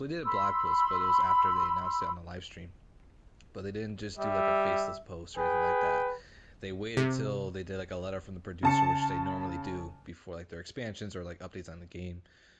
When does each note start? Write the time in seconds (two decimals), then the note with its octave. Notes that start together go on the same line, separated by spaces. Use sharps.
0.25 B5 C6 E6
4.18 G3 E5
5.37 G#4 B4 G5
6.97 C3
8.63 C#3 A5 C#7